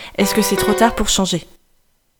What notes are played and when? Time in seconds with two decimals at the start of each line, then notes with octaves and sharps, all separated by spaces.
0.21 G3 B4
0.58 F#4 C5